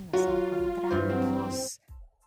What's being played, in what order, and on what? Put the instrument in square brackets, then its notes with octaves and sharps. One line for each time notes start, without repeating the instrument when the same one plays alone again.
[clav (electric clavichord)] F#3 F#4 [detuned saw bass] F4
[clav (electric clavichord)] G2 E3 C5
[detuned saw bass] C4